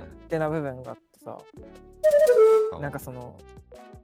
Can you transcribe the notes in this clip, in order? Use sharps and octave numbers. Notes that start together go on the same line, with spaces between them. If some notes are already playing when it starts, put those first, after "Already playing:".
D#5
D5
D#5
B4
A4